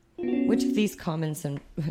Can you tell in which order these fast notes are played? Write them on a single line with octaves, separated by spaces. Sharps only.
F4 B3 F#4 C#4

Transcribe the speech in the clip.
Which of these common sym-